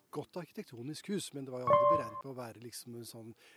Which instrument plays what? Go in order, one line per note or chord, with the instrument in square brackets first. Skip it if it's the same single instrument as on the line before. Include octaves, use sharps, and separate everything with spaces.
[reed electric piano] C#6
D5
C6